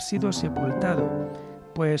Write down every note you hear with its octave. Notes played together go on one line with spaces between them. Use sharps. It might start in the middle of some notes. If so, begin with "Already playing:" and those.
Already playing: F#5
C3
E2
D3 F#5
C5
G3
C5
D3 A4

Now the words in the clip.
sido sepultado, pues